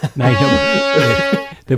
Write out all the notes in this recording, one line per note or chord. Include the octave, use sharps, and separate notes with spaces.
C#4